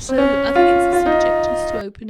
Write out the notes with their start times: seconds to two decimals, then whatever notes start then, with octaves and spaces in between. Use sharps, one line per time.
0.09 C4
0.18 C#4
0.55 F4
0.93 F4
1.06 D#4